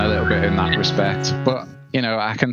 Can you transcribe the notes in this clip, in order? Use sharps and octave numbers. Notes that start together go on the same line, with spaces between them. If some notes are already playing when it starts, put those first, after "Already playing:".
Already playing: E2 F#4
E3
C#3